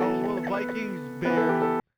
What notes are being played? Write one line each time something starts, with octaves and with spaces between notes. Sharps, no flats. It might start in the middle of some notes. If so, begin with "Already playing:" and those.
Already playing: E3 B3 A4
B4
E3 B3 B4
A4
G4
A4